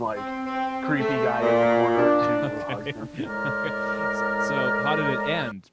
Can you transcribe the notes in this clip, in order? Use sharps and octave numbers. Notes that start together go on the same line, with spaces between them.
C4
C4
A3
A#2
D4
A2 G#3 A#4 D5 F6